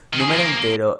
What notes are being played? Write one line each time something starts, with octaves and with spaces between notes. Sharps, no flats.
D#3
G#4
F3
A#3